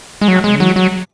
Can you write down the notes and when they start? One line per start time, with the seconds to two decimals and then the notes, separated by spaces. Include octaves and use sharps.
0.21 G#3
0.28 F#3
0.44 G#3
0.60 F#3
0.76 F#3